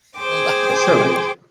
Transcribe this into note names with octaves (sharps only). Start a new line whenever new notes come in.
G#4 C5 G5 D6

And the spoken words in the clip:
Não dá. Excelente.